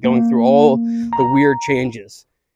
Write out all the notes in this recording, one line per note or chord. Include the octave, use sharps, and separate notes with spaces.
A#3
A#5